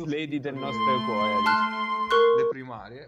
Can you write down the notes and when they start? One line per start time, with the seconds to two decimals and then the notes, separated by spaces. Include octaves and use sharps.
0.58 A3 C6
1.46 A5 F6 F#6
2.11 A#4 C#6 F#6